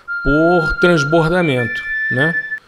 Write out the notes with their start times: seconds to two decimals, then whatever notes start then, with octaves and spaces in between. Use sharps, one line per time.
0.08 F6
1.41 D7
1.58 A6